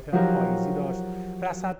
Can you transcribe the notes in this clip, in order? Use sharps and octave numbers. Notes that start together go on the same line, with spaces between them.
F3 F#3 D#4 F#4 G4 A#4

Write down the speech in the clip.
ترم پاییزی داشت. رصد